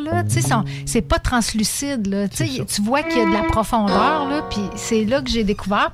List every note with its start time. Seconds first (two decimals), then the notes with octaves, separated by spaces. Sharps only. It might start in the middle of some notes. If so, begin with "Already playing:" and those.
0.12 G#2
0.44 C#3
3.01 E4
3.88 F#3 A#3 C4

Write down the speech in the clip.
là, tu sais, sont- c'est pas translucide, là. Tu sais, tu vois qu'il y a de la profondeur, là, puis c'est là que j'ai découvert.